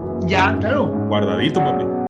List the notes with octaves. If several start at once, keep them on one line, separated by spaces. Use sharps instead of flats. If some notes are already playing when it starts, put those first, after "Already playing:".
Already playing: F#1 F#2 C#3 E3
F#1
F#2 C#3 E3
G#2
G#3 C#4
G#2
G#3 C#4
B2
F#3 C#4 G#4 D5
B2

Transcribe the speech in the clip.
Ya, claro. Guardadito, papi,